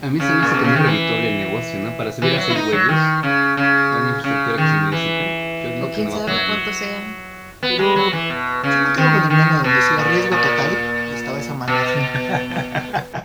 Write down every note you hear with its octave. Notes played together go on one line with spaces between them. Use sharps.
C#3
A#2
B2
C#3
D#3
E3
E3
F#3
E4
D#4
F#3
D#3
C#3
C#3
C#3
D#3
E3
F#3
B3
G#3
F#3
E3
B2
C#3
D#3
D#3
B2
A#2
A#2
B2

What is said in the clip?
A mí se me hace que no es redituable el negocio, ¿no? Para subir a seis güeyes, toda la infraestructura que se necesita, yo digo O que quién no va sabe cuántos sean. Pero yo me quedo con el meme donde decía riesgo total y estaba esa madre así.